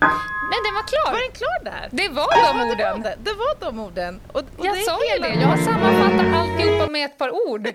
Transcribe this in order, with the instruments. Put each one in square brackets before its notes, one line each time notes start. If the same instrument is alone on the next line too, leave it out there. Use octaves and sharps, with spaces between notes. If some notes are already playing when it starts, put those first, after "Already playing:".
[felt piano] C6 D#6 G#6
[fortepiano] G#5 A#5
[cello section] D3 E3 F3 A#3
G#2 F#3 A3 F#4 A#4
F#2 A#4
E4 G#4